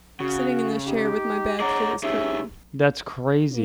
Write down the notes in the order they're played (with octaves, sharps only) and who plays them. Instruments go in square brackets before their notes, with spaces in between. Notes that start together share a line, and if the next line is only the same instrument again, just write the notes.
[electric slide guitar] C#3 [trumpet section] F#4
[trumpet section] D#4 G4
[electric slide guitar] G#4 D#5 F#5 [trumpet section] C#5 A#5 D6
[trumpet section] C#4 E5 [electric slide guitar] D#4 G4 G#4